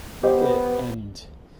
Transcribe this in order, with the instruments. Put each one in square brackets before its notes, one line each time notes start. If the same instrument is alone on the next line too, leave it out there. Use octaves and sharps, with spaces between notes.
[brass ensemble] B3 [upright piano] G4 C5 D#5